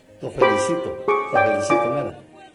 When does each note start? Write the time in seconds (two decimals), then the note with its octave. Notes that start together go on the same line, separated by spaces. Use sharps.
0.41 G4 C5 G5 B5 D6
1.08 G#4 C#6 D6
1.33 C#5 D5 G5 D6
1.70 F4 D5 G#5 D6